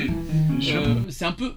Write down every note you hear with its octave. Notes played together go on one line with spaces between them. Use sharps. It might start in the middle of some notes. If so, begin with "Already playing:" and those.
E3
D#3
C#3
A#2
A#2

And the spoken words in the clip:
punis. bien sûr. Euh, c'est un peu.